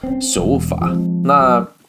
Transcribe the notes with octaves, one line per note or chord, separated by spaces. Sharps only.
C4 C#4
E1
F3 G#3 C4
F#3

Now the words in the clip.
手法。那